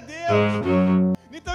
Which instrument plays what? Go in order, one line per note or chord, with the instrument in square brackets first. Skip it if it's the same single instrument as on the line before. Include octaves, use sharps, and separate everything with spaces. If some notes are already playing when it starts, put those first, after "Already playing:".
[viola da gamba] G#2 G#3
F#2 F#3